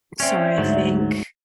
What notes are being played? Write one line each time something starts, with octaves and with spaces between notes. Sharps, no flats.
C4 C#4 C5 D5 E5
D2 G#2 F#3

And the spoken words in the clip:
So I think